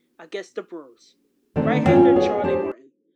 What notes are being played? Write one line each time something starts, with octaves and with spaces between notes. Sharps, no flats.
D3 D#3 A3 C4 D4
C4 C#4 F4 C#5 G5
B3 G#4 C#5 G#5
D4 G4 C5